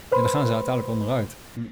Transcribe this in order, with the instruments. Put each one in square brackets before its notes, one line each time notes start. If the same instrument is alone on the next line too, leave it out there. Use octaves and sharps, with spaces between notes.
[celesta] B4 C5 B5 C6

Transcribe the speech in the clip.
en dan gaan ze uiteindelijk onderuit. Hm.